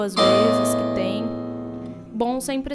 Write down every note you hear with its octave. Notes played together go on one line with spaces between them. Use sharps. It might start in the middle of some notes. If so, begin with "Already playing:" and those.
E2 A2 D#5 C6 D6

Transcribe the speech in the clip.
às vezes, que tem bom sempre